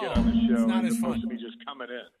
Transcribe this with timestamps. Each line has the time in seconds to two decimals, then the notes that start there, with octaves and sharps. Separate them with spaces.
0.15 A3 A#3